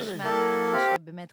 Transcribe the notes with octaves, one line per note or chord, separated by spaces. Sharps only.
A#3 E4 A4 A5
C4 G4 F5